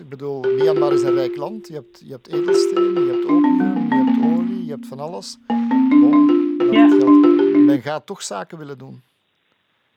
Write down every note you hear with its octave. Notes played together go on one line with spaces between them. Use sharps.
G4
G4
F4
F4
F4
F4
G4
F4
F4
F4
F4
D4
C4
G3
A#3
C4
A#3
A#3
A#3
C4
D4
D4
F4
F4
D4
G4
D4
F4
G4
D4